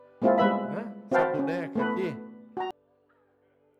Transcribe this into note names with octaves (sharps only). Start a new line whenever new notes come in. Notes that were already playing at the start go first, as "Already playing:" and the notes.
G#3 A#3 C4 E4 F4 G#4
G3 G#3 B3 B4 E5 B5
C4 F#4 B4 F5 G5 A5
C#4
A3 B3 B4
F#4 A#5